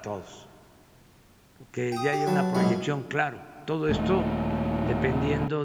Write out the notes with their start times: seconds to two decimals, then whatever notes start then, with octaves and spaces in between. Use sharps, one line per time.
1.92 G5 D#6
2.13 G4
2.27 F#3 B4 A5
2.55 G#2 B2 D#3 E3 F#3 B3
3.89 D#1 A3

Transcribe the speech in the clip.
todos, que ya haya una proyección, claro, todo esto dependiendo